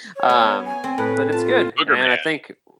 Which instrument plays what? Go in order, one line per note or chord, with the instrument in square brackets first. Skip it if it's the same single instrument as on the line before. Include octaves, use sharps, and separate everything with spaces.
[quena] C#5
[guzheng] B3
[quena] G#5
[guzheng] C4
[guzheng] A2 [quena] B4
[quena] F4 [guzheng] A5